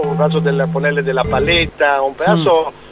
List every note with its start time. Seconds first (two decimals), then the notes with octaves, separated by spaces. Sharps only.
0.03 E3
1.24 F1 C#2 A4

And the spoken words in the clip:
Un pedazo de la, ponerle de la paleta, un pedazo